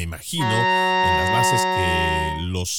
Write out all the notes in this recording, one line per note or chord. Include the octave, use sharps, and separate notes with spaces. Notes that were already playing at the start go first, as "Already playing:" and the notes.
F#3 A#5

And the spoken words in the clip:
imagino en las bases que los